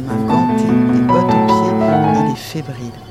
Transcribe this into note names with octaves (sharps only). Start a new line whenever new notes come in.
A2
B2 A5
A3
B2
B2
F#3 B5
A2 A5
F#3 B5
A2
E5
D#3 F#5
A3 G#5
A5